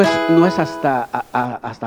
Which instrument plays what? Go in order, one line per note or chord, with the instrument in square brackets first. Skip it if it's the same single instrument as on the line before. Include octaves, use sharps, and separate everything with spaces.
[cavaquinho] E4 G#4 B4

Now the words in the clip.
es, no es hasta, hasta